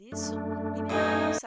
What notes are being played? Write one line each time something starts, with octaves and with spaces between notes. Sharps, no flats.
F#2 A3 D4
A1 A2 D#4 G#5